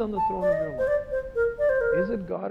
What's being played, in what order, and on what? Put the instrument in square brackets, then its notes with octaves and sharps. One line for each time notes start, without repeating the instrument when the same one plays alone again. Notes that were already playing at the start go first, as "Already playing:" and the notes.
[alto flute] A5
D5
D#5
C5
D5
C5
A#4
D5
C5
A#4
C5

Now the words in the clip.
on the throne of your life? Is it God